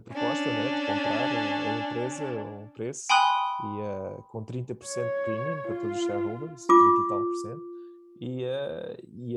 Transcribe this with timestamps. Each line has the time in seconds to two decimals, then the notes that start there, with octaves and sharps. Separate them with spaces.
0.11 C#4 D4
3.09 G5 G#5 B5 C6 D#6 F#6
4.86 C#5
5.68 F4
6.69 F4 D6